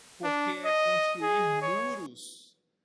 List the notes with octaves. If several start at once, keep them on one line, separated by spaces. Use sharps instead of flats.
D4
D#5
G#4
C#5